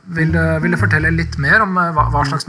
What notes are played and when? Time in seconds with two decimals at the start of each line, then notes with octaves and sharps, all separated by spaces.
0.18 D#3
0.29 F2
0.62 A#3
0.79 G#2
1.00 D#1
1.98 A#1
2.22 C#3